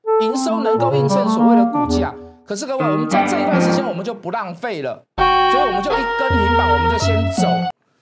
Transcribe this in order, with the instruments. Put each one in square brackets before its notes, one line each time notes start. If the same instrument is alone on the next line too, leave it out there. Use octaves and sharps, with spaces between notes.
[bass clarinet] A4
C4
A3
A4
A#2
C#3
G3
A3
A#3
D4
E2
[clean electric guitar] D#3
G2 G3 B3 G4
F2 G#2 F3
[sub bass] F1 [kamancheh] F#4 G5
[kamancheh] A#4
[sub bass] E2
[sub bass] F#2 [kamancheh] E5
[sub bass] F3 [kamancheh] F#5